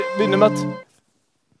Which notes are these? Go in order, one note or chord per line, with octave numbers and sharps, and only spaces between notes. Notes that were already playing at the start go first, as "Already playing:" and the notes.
Already playing: C5
C#3 F#3 A3 D4